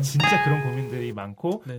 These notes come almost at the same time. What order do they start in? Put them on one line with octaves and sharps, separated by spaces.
A#5 G#4 G#5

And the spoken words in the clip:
진짜 그런 고민들이 많고 네.